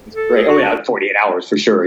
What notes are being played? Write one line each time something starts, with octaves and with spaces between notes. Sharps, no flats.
A4
G#4
F#4
D4